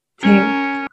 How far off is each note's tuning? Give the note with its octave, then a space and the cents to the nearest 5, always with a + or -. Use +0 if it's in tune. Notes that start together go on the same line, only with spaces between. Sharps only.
C#4 +0 A#4 -15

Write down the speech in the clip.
Sí,